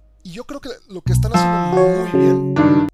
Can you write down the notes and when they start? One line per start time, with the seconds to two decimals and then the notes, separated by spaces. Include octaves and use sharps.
1.06 B1
1.34 F3 E6
1.73 F#4 C#5
2.14 C#3 F#3
2.56 G2 D#3 D4